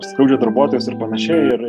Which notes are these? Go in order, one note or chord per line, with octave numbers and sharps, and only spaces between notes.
G3 G5
A2
B3
A2
E3 F5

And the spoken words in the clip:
skaudžia darbuotojus ir panašiai, ir,